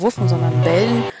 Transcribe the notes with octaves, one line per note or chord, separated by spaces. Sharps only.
B2
B2
B2
C#5
B2 G4 B4
B2